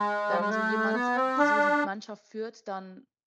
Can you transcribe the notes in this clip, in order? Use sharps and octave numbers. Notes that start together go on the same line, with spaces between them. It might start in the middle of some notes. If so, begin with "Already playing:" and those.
Already playing: G#3
F3
G#3
A3
B3
C4
D4